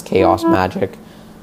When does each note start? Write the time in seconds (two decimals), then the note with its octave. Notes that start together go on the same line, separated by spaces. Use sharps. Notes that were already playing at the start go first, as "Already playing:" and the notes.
0.16 E4
0.40 E4